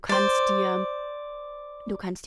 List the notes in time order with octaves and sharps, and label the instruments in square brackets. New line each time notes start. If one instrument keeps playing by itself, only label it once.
[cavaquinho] C5 D5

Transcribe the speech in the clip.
kannst dir, du kannst